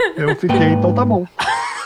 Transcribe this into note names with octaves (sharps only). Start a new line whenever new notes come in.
G#2 A#3 B4 G5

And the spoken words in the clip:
eu fiquei, então tá bom.